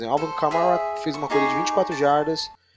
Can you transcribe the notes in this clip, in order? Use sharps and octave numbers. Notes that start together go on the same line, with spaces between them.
A4 C5
G#4 E5
C#6
D#4 G4 G#4 C#6
A5